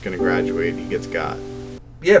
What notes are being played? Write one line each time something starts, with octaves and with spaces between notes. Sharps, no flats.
B2 B3 D4 G4